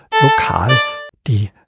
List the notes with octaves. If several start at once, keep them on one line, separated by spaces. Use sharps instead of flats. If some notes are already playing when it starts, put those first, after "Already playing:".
A4
D5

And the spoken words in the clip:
lokal die